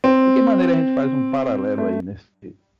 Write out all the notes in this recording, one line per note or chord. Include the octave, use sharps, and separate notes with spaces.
C4
A3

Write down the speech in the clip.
De que maneira a gente faz um paralelo aí nesse,